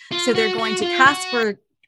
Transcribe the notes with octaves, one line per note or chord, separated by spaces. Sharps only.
F4
F#4
F#4
F4
F#4